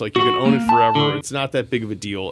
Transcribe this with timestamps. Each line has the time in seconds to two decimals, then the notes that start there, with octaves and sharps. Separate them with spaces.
0.16 F#4
0.46 A#3
0.69 A5
0.95 D3